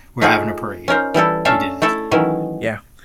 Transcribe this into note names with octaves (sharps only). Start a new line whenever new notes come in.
A3 D#4 F4 F#4 G#4
C#4 D#4 A#4 C5
E3 G3 E4 A4
A3 C#4 D4 A4 E5 F5
A3 E4 A4
D#3 E3 F#3 C#4 E4